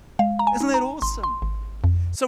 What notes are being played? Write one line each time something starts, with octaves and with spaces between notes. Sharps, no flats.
G#3 F5
A#5
G#5
D#4
A#5
G#1 C6
C6
G#1
F2